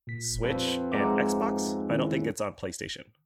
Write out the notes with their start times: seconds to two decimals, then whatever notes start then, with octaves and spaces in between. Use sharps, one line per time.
0.07 A#2 B6
0.43 F2 C4 B4
0.92 G#2 E5 F#5 A#5 D6
1.89 D#3 C#4 E4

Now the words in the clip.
Switch and Xbox. I don't think it's on PlayStation.